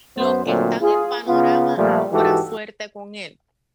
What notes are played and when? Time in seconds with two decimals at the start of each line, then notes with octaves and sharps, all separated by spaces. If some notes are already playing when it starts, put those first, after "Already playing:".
0.17 F#2 B3 C5
0.46 A#2 D3 F#3 A3 C4
0.81 F4 G#4
1.28 C#3 B3 F4
1.77 A#2 F3 G3 A3
2.12 G#2 E3 F#4 G4 A4